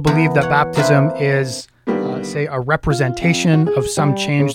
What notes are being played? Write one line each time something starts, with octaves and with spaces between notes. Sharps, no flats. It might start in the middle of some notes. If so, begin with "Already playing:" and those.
E2 B3 A#4
C#5 F#5
A#3 C4 D4 E4 F4 B4
D3 D#3 G3 A#3 B3
F4
F2
F#4
G#4
G3
C#3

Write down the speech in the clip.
believe that baptism is, uh, say, a representation of some change